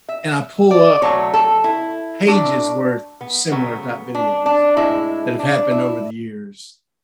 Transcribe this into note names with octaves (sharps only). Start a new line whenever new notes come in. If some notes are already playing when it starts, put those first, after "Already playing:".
E5
D5
B2 F#3 A3 C#5
A4
E4
A2 F#3 A3 D4
B3
C#3 F#3 A3 B3
D4
D4
A2 G#3 E4
D4
E4